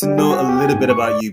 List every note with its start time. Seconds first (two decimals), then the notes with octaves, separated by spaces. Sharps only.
0.02 G3
0.18 G#4
0.31 F#4
0.49 G4
0.61 G#5
0.74 G#2
0.90 C#6
1.05 D5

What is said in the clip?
to know a little bit about you